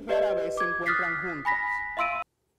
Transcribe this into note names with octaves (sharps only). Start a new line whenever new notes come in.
G4 B4 D5 D#5
D6 G#6
D#6 F6 F#6 A6 B6 C7
G#5 B5 A#6 B6
E5 F5 C6 E6 D7 D#7